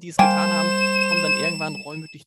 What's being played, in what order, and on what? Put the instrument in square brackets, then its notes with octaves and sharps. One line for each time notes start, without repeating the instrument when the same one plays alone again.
[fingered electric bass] G3 [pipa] A#3 G5 G#5 [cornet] C5 [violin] E7